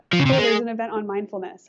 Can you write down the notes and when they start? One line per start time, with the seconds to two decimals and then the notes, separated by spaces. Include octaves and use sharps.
0.13 F3
0.19 C#3
0.26 C3
0.32 D#3
0.38 G#3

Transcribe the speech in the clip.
hey, there's an event on mindfulness.